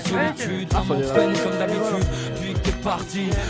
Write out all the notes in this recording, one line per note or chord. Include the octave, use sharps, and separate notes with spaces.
E4 A#4 D#5